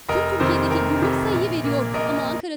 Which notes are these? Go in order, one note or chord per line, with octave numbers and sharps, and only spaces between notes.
F1 A#4 D#5
F2 C3 D#3 C5
F1 A#4
F2 C3 D#3
A#1
A#2 A#3
A#1 A#4 D#5
A#3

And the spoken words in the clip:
tüm Türkiye'deki günlük sayıyı veriyor ama Ankara